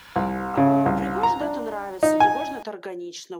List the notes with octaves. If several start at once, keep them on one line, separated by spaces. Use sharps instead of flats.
C2
C#3
C2
A#5
D4
D#4
G#5